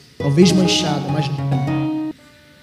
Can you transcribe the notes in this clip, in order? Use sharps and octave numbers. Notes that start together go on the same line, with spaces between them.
C#3 B4
G#4
D#4
G#4
F#3
F#5
C#3 G#5
C#3
F#5
D#4